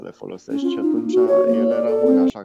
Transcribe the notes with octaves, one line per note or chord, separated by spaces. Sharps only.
C#4
F4
D#4
A#3
F#4
C#5
A#3
D5
A4
C4